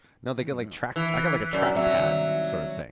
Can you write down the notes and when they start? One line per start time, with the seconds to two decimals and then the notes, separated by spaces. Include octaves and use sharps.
0.96 E3
1.53 F#2 D5
1.75 F#3 C4 E5
1.96 D#3 G3